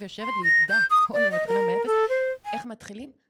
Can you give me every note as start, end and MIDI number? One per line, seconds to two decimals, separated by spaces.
0.20 0.39 84
0.43 0.63 94
0.68 0.84 91
0.90 1.04 87
1.12 1.29 74
1.31 1.44 75
1.47 1.84 70
1.85 2.07 69
2.08 2.31 72
2.44 2.57 80